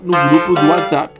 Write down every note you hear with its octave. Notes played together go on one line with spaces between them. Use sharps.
F3 C5
A4
G3 F5
F5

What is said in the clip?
no grupo do WhatsApp.